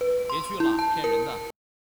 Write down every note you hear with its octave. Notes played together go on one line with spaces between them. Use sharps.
B4
C6
E4
A5
A#4